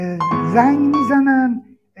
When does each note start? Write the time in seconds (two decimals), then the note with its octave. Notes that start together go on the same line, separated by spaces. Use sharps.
0.20 C6
0.31 G#2 E3 G#3 B3 C#6
0.94 C#6